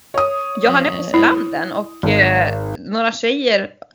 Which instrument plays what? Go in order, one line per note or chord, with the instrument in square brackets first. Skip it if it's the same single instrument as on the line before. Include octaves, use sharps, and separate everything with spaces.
[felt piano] C#5 D#6
[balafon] E4
[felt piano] G#1